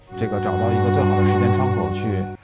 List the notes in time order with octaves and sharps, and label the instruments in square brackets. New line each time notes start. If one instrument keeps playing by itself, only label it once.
[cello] G2 F#4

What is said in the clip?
这个找到一个最好的时间窗口去。